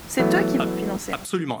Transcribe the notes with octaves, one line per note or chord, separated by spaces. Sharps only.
E3 F#3 A3 B3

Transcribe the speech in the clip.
C'est eux qui vont financer. Absolument.